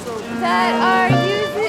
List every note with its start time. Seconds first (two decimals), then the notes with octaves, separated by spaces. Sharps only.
0.24 A#3
0.57 A#4
1.10 C3 D5 F5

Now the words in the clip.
that are used,